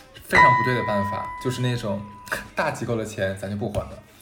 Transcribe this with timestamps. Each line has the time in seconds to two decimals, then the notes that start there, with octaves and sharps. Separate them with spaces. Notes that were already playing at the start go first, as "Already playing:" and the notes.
0.35 B5 A#6 B6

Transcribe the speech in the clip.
非常不对的办法，就是那种大机构的钱咱就不还了。